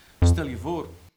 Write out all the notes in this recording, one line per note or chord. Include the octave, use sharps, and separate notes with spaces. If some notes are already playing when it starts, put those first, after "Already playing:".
F2